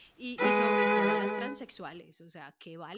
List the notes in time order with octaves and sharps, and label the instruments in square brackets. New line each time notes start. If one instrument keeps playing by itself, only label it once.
[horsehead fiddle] G#3 B4